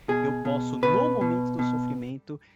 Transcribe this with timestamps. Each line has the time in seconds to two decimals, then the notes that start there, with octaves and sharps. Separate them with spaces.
0.08 B2 G#4
0.45 B2
0.83 B2 B4
1.21 B2
1.59 B2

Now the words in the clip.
eu posso no momento do sofrimento